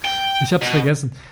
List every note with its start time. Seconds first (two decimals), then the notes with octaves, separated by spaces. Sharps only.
0.05 G5
0.62 B2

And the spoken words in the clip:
ich habe es vergessen.